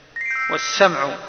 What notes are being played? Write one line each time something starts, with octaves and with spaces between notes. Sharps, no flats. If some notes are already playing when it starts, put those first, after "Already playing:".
E6 G6 A#6 C7 D7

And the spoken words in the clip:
والسمع